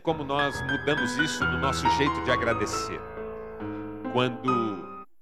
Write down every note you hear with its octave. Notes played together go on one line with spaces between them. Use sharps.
F1
G#6
F1
G6
G#6
B3 G6
F#6
E2 F6
E6
E3 A#5
C6
A1 C#6
D#6
A3 E6
A3
G#2
C4
G3 D#6